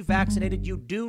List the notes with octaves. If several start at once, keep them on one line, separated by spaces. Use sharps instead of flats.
G1 G2 G#3
G3
G#3
G1 G2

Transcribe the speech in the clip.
vaccinated, you do